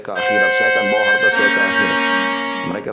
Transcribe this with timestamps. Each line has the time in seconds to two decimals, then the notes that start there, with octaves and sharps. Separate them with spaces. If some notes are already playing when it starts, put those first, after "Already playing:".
0.16 C5 F#5 G6
1.32 A#3 C#4